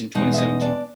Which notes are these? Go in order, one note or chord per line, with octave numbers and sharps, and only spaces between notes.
E2 B2 G#3 D#4 D#5
E5
D#4 D#5
D4 D5